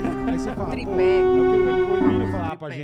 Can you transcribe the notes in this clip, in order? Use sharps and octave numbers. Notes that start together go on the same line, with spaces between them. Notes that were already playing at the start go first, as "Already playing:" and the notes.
Already playing: C2 G4
C3
E2
F#3 F#4
C3
F#3
G2